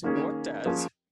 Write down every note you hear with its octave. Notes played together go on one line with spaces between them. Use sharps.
D#3 A#3 C#4 G#4
F3 A#3 C#4 G#4